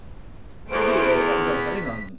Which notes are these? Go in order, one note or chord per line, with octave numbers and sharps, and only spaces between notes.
E2 A3 C5 D7
B6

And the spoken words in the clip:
Sí, sí, eh, Carlitos Becerril no,